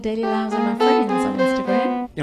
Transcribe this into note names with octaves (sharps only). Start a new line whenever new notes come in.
A3 G4
A#3 G#4
B3 A4
C4 G#4
C4 C5
B3 C5